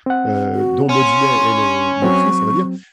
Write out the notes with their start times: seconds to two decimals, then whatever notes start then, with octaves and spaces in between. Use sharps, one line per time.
0.06 C4 F#5
0.55 F#4
0.89 C#4 C6
2.02 F#3 C4 C#6